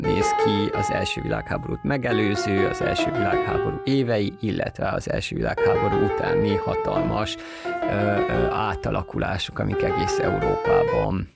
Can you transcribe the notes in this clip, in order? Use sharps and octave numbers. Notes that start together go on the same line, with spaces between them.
A4
G#4
A4
A4
G#4
F#4
F4
F#4
F4
E4
F4
F#4
G4
A#4
G#4
G4
A4
A#4
A4
A4
E4
F4
E4
F4
F#4
G4
G4
G#4
G4
F4
A4
A#4
B4